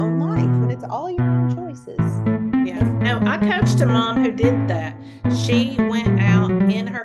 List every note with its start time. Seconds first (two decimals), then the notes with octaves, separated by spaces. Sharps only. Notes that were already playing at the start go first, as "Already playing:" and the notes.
Already playing: E3
0.36 B2
1.18 B2
1.99 A2 E3
2.26 A3
2.53 C4
2.81 A2 A#3
3.01 A3
3.22 G#3
3.42 G#3
3.62 B2 A3
3.89 B3
4.16 C4
4.43 A2 C#4
5.24 A2 B3
5.52 A#3
5.79 A3
6.06 A#2 G3
6.28 F3
6.34 F#3
6.49 F#3
6.60 G3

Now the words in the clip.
own life when it's all your own choices yeah. And- no, I coached a mom who did that. She went out in her